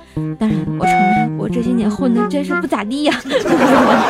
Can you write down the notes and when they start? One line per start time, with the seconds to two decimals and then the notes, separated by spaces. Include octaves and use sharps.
0.17 D#3
0.50 D#3
0.67 D#3
0.83 F3 F#5
1.16 D#3
1.49 F3
1.65 F#3
1.82 G#3
1.99 F#3
2.15 G#4
2.48 F4